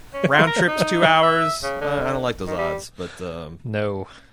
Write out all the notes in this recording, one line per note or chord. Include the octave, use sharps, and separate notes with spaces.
C#4
F4
A#4
D#4
E5
C#3
D3
D#3
G3